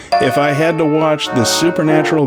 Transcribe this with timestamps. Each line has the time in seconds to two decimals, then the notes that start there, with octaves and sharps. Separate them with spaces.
0.12 F#4 D5 D#5 F5
0.62 A4
1.26 A2 F#3 D#4 F#4
1.87 D3 F4 A4 A#4 G5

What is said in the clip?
If I had to watch the supernatural